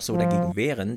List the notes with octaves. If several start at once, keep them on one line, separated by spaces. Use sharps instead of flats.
F3